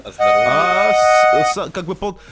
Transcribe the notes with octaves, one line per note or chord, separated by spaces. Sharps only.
D#5 F#5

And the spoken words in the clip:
А здоровье? А с- с- как бы пол...